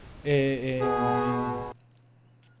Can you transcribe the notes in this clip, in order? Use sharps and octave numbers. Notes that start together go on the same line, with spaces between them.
B2 G#4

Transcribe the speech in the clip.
eh, en,